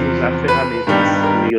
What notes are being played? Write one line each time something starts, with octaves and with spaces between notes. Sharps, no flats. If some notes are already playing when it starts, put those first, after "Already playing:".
Already playing: E2 C3 F3
B4
G2 D#3 G3 B3
A#4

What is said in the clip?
e usar ferramentas em meio